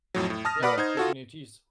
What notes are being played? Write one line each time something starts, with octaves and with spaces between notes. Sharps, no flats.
F2 A2 F#3
A2
A5 D#6 F6 A#6
B4 D5 F#5 B5 D6 F6
D#4 C5 G#6
F4 F#4 A4